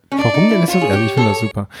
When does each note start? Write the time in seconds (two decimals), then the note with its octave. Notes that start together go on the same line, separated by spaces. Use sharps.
0.12 C#4
0.17 D4 D5
0.34 D#4
0.51 E4
0.68 F4 C#5
0.81 G#4
0.93 G4
1.17 A4 C#5